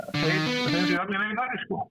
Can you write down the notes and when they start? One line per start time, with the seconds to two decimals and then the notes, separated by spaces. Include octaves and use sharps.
0.15 D3
0.26 D#3
0.46 B3
0.68 D4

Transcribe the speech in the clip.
þeim séu allir veginn næri sko.